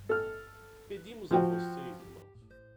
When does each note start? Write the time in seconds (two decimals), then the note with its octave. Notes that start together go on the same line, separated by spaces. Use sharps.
0.09 A4 F6
1.31 F3 F#4 G5